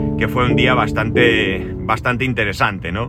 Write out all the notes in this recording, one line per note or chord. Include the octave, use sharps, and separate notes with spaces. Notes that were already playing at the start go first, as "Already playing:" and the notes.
Already playing: D3 A3 D4 G#4
D3 A3 D4 G#4
A2 F#3 C#4 F#4 A4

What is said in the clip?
que fue un día bastante, bastante interesante, ¿no?